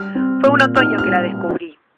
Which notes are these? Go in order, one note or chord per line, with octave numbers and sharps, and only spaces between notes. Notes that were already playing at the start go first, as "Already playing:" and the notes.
Already playing: G3 F6
C4
A#2
D#4 F6
F6
G3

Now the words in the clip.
Fue un otoño que la descubrí,